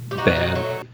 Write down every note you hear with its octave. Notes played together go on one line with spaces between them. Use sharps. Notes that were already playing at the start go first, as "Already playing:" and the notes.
G4
D#4 F#4
D#4 F#4
F#3 A3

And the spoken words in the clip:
bad.